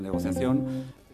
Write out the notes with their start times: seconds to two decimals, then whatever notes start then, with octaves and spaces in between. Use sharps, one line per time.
0.13 F2 C4
0.25 C#4
0.36 C4
0.49 C3